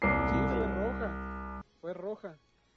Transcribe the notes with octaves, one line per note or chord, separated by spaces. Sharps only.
C2 D6 C7